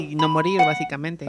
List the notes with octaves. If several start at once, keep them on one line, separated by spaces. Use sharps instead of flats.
B5
F#5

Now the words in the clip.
y no morir, básicamente.